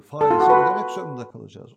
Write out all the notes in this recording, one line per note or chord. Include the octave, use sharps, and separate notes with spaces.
A4
F4
F#4
B4